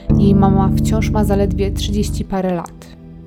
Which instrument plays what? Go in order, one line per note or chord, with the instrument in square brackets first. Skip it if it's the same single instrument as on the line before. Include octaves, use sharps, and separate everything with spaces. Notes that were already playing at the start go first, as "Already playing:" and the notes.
[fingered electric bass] G1 D2 A2